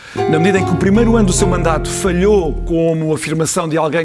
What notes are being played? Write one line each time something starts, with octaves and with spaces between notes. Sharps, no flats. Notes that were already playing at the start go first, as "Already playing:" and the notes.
A2 F4 G4 F#5
D2 G#2 C3 C#4 F4 F#4
F1 G#3
F3 F4 A4
B1
E1